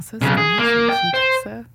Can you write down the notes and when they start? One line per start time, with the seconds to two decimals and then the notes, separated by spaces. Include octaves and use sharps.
0.21 B1 C#3
0.37 G#4
0.59 A#3
0.89 G5
1.14 C5